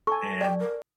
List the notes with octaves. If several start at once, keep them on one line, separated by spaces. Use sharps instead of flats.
A4 G#5 C#6
D5 G5
A#4